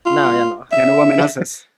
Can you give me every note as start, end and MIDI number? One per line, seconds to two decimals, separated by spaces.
0.06 0.53 65
0.72 1.29 76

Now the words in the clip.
No, ya no. Ya no hubo amenazas.